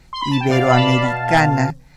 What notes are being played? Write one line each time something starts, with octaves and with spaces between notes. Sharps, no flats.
C6
B5
A5
G5
B2 D5 F5
B5
F5 A5
B2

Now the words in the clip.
iberoamericana